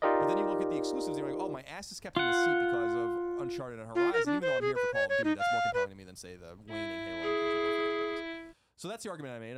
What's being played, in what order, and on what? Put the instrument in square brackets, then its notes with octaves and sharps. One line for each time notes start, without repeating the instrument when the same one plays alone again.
[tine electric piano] D#4 F4 G4 A#4 D5 D#5
[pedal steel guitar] F4 F#5
[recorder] F4
A#4
D4
C5
G#4
B4
C#5
C#5
D#4
F5
B4
[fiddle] E4
[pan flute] G#4